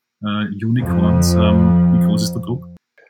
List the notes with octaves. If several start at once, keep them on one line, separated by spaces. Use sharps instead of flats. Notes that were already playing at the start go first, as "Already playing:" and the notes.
F2 F3